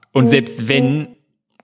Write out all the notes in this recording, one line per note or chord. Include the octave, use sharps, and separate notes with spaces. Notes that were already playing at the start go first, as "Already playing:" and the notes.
A#3
B3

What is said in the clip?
Und selbst wenn,